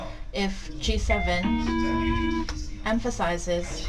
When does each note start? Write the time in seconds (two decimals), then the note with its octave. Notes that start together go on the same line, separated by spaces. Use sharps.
1.11 F5
1.44 C2 A#3 D#4
1.68 E4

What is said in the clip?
if G7 emphasizes